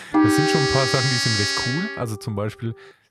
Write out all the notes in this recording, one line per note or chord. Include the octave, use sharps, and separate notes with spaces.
C#4 D#4 G4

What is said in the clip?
das sind schon ein paar Sachen, die sind recht cool. Also zum Beispiel,